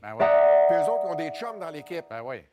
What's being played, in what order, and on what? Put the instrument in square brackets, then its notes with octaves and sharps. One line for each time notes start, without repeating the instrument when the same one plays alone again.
[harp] D5 E5 F#5 A#5 D#6